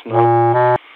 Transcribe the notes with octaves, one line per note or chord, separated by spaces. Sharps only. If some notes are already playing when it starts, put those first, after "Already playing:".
A#2
B2